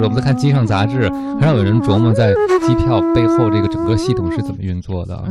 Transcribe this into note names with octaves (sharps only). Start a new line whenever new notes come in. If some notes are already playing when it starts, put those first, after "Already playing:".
Already playing: B3
E4
C#4
F#4
E4
C#4
E4
C#5
B4
G#4
F#4
E4
F#4
E4
C#4